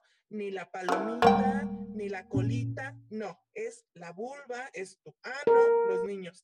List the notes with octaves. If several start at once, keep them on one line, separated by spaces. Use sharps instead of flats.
C#3 E3
D#1 G3 G#3 A#3 C#5 G5
G1 A#2 C#4
A#4